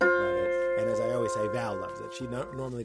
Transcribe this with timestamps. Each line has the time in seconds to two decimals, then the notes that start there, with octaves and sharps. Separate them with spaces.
0.01 F4 C5